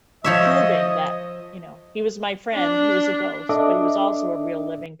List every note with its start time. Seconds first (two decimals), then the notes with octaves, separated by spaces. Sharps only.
0.24 F3 C#5 D#5 E5
2.54 D4
3.49 D4 A4 D#5 E5 D6